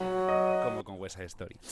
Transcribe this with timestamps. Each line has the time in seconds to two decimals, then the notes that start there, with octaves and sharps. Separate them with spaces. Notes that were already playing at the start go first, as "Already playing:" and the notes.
Already playing: F#3 F#5
0.29 D#5